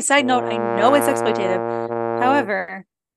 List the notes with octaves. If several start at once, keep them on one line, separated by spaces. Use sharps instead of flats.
A#2
A#2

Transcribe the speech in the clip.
Side note, I know it's exploitative. However,